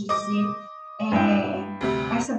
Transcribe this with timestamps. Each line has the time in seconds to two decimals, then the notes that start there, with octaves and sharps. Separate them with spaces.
0.09 D#5 D6 D#6
1.12 G2 E4 G5
1.81 D2 C3 G3